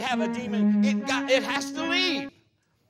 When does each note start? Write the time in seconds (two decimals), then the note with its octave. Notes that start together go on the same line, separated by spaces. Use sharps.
0.11 A#3
0.46 G#3
1.04 C#4
1.78 C#4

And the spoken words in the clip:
have a demon, it, got, it has to leave